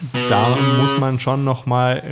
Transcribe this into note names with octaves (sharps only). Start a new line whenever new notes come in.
B2
C#3